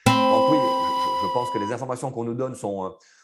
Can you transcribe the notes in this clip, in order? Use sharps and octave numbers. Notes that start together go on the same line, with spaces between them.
C4 B5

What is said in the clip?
Donc oui, je, je pense que les informations qu'on nous donne sont